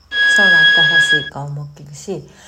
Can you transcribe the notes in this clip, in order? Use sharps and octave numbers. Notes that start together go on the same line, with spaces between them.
G#6